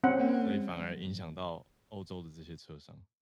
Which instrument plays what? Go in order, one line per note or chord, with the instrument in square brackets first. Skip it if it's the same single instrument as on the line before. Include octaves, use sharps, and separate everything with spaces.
[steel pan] C4 C#4 F#5